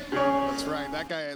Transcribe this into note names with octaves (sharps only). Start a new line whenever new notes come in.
C#3 G#4 C#5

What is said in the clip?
That's right. That guy.